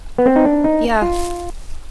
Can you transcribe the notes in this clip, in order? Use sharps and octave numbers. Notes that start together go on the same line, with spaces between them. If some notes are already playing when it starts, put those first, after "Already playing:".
B3
C4
D#4
D4
D#4
F4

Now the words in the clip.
Ja.